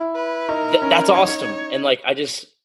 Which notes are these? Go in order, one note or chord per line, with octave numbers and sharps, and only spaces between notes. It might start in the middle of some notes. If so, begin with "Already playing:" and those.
Already playing: E4
B4
D#4 A#4
C#4
D#4 C#5